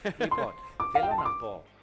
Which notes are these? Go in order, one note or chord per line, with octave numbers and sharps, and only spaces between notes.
C6
D6
F5
G5
A5
C6
D6